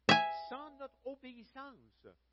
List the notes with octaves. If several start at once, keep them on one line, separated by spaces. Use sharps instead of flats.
E5 G#5